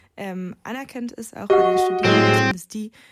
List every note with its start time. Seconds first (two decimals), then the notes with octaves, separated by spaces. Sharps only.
1.50 F#4 G4 D#5 F#5
2.04 A2 F#3 G#3 C4